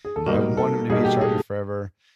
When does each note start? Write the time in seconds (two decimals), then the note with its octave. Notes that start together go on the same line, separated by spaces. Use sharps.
0.05 G#4
0.16 A4
0.26 B2 G3 A#3 D#4 A#4
0.57 A4
0.89 B2 G3 A#3 D#4 G#4
1.05 G4
1.21 G#4